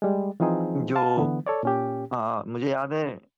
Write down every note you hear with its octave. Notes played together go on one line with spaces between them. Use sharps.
G3 G#3
E3 F3 C4 D#4 G#4
F5 A5
D3 E3 B3
A4 C#5 D5
A#2 C#4 G4